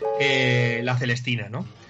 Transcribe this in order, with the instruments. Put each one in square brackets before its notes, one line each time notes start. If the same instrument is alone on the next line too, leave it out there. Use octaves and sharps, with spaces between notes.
[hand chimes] A4 C#5 G#5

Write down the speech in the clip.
eh, La Celestina, ¿no?